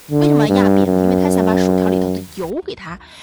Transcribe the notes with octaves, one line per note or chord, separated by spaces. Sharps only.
D3
G2
F#2